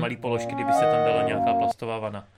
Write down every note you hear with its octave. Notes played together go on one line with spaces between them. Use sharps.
A#2
C#4
F5
D#3 D#5 F#5
F#2
A#3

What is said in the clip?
malý položky, kdyby se tam dala nějaká plastová vana.